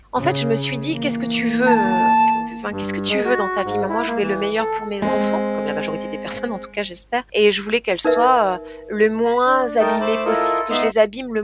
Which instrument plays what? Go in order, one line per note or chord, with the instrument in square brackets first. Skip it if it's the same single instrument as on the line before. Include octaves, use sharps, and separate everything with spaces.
[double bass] C#3
E3 A#3
[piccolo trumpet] A5
[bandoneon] G2
G#3
F#4
G#2
E4
A#3
E3
A4
[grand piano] G#3 C4
[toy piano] D#4 A#4 B4 E5
[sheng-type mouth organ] B5
D4
A3 D#4 A#4 D#5 G5 A5
A3 C5 E5 B5 D6
E4 F4 A4 A#4 D#5
B3 D#4 D#5 E5 C6